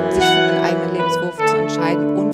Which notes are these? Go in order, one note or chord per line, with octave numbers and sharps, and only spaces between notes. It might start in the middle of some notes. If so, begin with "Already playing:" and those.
Already playing: F#2 E3 B3
F#5
B4
D3 A3 D4 A4
B4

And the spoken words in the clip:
sich für einen eigenen Lebenswurf zu entscheiden. Und